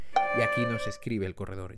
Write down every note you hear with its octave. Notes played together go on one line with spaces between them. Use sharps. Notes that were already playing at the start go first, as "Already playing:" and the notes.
C5 D5 G5